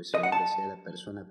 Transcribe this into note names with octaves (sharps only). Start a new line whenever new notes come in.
D#5
F#5
A5